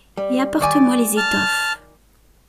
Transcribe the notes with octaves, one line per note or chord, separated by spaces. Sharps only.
G3
D#3 D5 G#5
A5 F6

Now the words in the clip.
et apporte-moi les étoffes